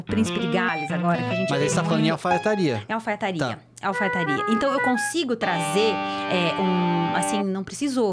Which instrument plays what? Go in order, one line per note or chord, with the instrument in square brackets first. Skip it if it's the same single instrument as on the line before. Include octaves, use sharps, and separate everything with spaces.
[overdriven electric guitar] G2
F3
A#3
G5
F3
B3
E5
B4
E3
A3
[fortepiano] G#5
[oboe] B4
G4
G#4
C#5
B4
G#5
[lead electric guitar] D4 G4